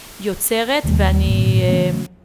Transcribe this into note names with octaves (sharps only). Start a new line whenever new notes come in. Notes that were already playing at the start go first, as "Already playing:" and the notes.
D#2 D#3 G3 A3
G#1 A#2
C#3 E3 A3 C#4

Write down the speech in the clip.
יוצרת, ואני